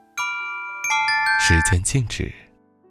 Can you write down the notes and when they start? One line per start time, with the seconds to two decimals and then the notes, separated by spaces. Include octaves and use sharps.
0.17 B5 D6 F6 D7
0.84 D7
0.90 A5 D6 F6 C7
1.08 A6
1.26 G6
1.44 A6